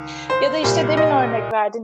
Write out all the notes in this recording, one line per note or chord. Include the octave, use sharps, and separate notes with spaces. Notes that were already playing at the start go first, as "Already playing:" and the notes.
Already playing: C#2 D#3
C5
C2 A#2 G3
D#5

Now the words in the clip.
Ya da işte demin örnek verdin